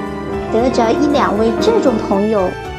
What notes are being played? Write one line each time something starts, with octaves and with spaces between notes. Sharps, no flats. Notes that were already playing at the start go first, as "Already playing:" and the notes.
Already playing: D#3 G#3 D4
G#2 G4
F4
G3 A#3 D#4 F4
F4
G#2 F4
F4
G3 A#3 D#4